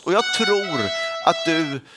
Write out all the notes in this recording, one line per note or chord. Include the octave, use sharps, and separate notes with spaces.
F#5
E5
E5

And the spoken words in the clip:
Och jag tror att du